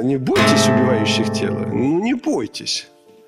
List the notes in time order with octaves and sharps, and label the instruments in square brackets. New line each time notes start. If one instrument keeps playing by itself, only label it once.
[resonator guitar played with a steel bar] G#2 C3 A3